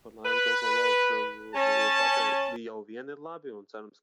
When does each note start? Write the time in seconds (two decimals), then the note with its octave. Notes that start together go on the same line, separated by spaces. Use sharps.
0.25 B4
1.54 C#4 A5